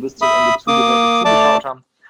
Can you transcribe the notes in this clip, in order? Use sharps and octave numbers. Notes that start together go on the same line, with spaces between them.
E5 B5 D#6
A#3 D6 D#6
A3 D5 A5 D6